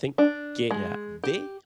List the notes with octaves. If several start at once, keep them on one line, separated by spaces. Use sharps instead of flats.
D4
G#3
G4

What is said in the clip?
thing, que Yeah. de